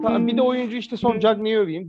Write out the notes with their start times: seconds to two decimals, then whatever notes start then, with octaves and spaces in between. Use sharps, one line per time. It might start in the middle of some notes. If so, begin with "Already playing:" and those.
Already playing: D#4
0.08 A#3
1.02 G3
1.08 A3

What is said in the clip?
Ta- Bir de oyuncu işte son Cagney'i öveyim.